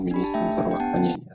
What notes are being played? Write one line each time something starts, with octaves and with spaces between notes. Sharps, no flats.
D4 G4 B5
A5
A3 E5 G5
D4 G4
G5
B3 F#5 A5